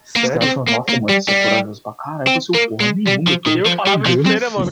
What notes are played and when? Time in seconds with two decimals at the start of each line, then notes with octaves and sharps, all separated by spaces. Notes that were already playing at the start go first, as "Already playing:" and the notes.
0.16 A#3
0.43 C4
0.69 A#3
0.89 A#3
1.09 G3
1.29 G3
2.27 C4
2.54 A#3
2.80 G#3
3.07 G3
3.27 F3
3.47 D#3
3.66 F3
3.87 G3
4.06 F3
4.26 C4